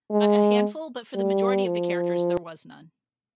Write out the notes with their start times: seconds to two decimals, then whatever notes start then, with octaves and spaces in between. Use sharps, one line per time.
0.11 G#3
1.15 G3
1.65 F3